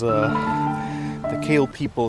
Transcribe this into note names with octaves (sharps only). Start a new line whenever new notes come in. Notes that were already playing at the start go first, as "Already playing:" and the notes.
D3 E6
F6
A3
B5
D3 A5
A3 G5
D3
A3
D3 E5
A3